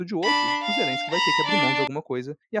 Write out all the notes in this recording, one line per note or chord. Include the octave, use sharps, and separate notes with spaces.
D4 B5
F5
A#5 B5
D4 D5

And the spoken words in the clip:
ou de outro, o Zelensky vai ter que abrir mão de alguma coisa e a